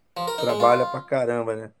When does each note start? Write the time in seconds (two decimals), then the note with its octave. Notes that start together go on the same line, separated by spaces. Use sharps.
0.17 F3
0.27 A#4
0.38 D#4
0.49 G#3
0.60 F4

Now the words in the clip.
trabalha pra caramba, né?